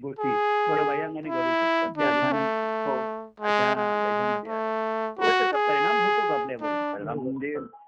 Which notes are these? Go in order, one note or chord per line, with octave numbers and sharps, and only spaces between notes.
G#4
E4
D4
A3
G#3
G#3
A3
F#4
G#4
D4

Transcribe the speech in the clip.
गोष्टी. बाह्यांगाने घडू शकतात ते. अचानक हो अशा त्याच्यामध्ये आलं तर त्याचा परिणाम होतोच आपल्यावर परिणाम म्हणजे